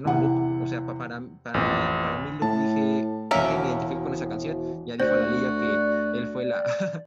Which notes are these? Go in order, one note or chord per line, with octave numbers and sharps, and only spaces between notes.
E2 C3 E3 E4 F#5
A1 F2
A2 A5
E1 A#3 C#4 F#4 E5 D7
D2 F#4 C5 D5